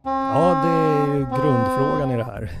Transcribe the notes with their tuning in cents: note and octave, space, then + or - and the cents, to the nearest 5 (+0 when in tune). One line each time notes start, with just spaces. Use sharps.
C4 +45
C4 -25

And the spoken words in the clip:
Ja, det är ju grundfrågan i det här.